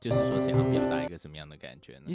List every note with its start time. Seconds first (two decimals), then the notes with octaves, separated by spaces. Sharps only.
0.11 C3 D5
0.32 C3
0.54 C3
0.75 D4